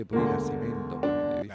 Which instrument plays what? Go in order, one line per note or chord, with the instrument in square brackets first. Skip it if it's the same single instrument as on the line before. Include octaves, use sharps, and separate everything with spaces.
[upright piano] E1 D2 D3 A#3
D4